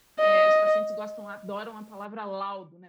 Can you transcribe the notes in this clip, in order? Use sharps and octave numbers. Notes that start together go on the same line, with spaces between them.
D#5